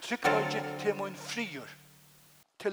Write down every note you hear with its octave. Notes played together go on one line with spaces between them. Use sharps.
D3 F#3 C4 F4 A4